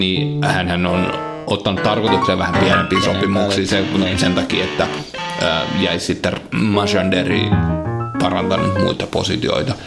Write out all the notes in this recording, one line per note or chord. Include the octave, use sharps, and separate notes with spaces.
D3
D#3 A4 C#5 E5
D3 E3
C3 E4 G4 A#4 A#5
C#6
F2 A#2 C#3 F#3 G3
D#6 F6 G#6 E7
C#6 C7 F#7
D2 D#4
C4
D3 F#4
C5 A5
G#3
E5
C#3
G#2
E2
D#4
A#2
E6
C#4
A#3
C#5
C5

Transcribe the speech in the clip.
niin hän on ottanut tarkoitukseen vähän pienempiä sopimuksia sen, niin. sen takia, että äh, jäisi sitten Majanderi parantanut muita positioita.